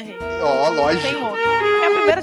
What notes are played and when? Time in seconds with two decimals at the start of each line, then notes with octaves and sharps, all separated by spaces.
0.14 A#4
1.34 A#4
1.63 G#4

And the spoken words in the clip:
rei? Ó, oh, lógico. Tem outro. A minha primeira